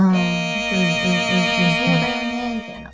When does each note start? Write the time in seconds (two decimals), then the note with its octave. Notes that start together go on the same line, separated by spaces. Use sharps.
0.12 A#3 D#5